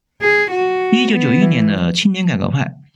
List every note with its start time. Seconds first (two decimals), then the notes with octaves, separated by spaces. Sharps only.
0.22 G#4
0.51 F#4
1.11 B3
1.42 E3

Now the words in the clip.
一九九一年的青年改革派